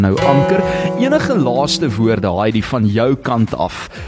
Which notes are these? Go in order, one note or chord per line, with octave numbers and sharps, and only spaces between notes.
E3 F#3